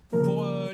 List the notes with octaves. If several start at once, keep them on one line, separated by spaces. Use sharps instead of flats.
C#3 F3 A#3 A#4